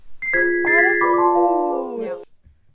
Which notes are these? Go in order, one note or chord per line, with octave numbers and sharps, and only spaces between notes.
C7
F4 G#4 C5 G#6 B6
F4 G#4 C5 A6 C7
G#6 B6
G#6 B6
F4 B4 D5 B5 D6
D6
A5 C6
F4 B4 D5 F5
G#4 C5
G#4 C5